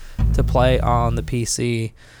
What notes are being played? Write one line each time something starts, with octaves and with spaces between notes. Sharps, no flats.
A1 D#2